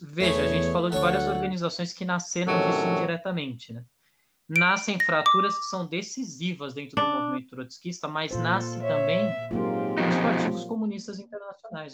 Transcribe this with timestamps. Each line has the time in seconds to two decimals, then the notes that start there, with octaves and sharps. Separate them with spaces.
0.20 E2 A3 E4 G#4 C#5
0.92 D2 A4 C#5 F#5 C#6
2.47 A2 C3 D#3 F#3 C#4 A4
4.56 D7
5.00 A#6
5.26 D6
6.97 D4
8.31 A#2 F4 A4 C5
8.83 C#5 E5
9.51 G#2 F#3 A#3 C4 F4 G4
9.98 F2 B2 F3 D#4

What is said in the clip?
Veja, a gente falou de várias organizações que nasceram disso indiretamente, né? Nascem fraturas que são decisivas dentro do movimento trotskista, mas nasce também nos partidos comunistas internacionais.